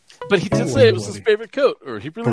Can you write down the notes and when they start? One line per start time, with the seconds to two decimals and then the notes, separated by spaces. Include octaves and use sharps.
0.22 B4
0.52 C#3 E4 C#5 C#7
0.77 A2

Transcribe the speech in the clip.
but he Yeah, did it say it was his favorite coat, or he really.